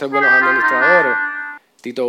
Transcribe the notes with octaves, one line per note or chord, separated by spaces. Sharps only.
G#4
G4
F4
D#4
D4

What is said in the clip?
ser buenos administradores. Tito